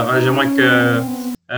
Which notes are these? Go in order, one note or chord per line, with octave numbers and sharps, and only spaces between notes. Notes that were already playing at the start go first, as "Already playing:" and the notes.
Already playing: D#4
C#4
C4
B3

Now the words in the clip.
j'aimerais que